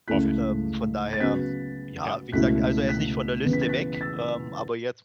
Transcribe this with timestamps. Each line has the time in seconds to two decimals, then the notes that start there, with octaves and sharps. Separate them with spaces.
0.08 C#2 C#3 A3 E4 F#6 B6
1.13 A6
1.20 C#3 F#3 B3 F#6 B6
2.32 C#2 B2 A3 C#4 E4 F#6 B6
2.89 F#6 B6
3.46 C#3 E3 B3
3.53 B6
3.61 A6
3.69 F#6 B6
3.94 B6
4.01 E6 A6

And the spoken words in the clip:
Hoffe ich. Ähm, von daher, ja, ja, wie gesagt, also er ist nicht von der Liste weg, ähm, aber jetzt